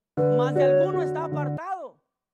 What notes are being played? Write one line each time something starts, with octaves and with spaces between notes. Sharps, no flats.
D3 B4
F#4 D5
C#5
F#4
D3